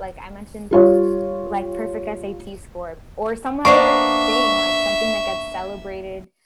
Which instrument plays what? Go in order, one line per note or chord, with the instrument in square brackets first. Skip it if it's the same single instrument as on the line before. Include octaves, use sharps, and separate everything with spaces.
[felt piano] G3 F4 C#5
[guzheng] A#3 B3 D4 [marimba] C5 D5 [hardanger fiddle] E5 [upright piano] C#6